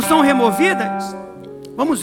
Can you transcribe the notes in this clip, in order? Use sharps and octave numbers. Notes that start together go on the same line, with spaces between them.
G3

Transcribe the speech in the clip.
são removidas? Vamos